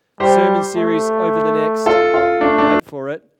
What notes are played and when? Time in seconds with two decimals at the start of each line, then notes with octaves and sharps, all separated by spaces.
0.20 G3 G4 C5
0.75 A3
1.86 F4 A4
2.14 F4
2.41 A3 D4
2.58 D4